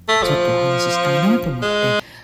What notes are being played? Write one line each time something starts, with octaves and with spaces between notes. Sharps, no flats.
A3
F3
G#3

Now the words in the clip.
ちょっとお話ししたいなと思って